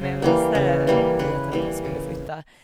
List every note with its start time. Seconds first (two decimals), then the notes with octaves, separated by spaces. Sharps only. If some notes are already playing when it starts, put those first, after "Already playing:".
Already playing: C#3 C5
0.22 E3 G3 A#3
0.55 C#3
0.87 E3 G3 A#3
1.19 C#3 B4
1.52 E3 G3 A#3
1.85 C#3